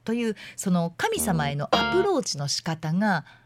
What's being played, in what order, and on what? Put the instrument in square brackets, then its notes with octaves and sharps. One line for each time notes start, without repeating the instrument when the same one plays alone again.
[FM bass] D#2
[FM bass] D2 [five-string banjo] A#3 A#4 F5